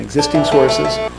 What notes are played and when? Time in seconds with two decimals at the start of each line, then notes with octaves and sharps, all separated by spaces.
0.19 D4
0.34 E3
0.51 A3
0.69 A3
0.85 A3